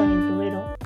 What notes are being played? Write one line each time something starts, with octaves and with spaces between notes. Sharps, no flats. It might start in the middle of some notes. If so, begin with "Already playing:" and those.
Already playing: D4